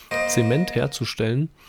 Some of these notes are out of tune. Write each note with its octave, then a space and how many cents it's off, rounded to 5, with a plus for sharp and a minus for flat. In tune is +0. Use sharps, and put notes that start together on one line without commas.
A#3 +40 C5 +0 D#5 +0